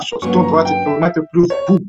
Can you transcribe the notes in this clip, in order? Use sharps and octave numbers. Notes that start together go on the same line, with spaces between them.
G2 F#3 A#3 C#4 C#6
A#5
G5
E5
C#5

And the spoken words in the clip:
що 120 кілометрів плюс бу,